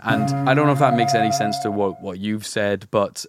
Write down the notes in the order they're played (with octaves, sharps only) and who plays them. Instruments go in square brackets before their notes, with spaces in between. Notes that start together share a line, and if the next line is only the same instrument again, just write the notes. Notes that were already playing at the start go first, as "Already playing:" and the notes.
[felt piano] C#3 [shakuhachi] F5